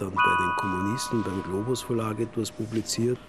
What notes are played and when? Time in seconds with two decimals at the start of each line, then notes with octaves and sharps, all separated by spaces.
0.16 B5 C#6 D#6 F#6 D#7 F#7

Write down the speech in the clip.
dann bei den Kommunisten, beim Globus Verlag etwas publiziert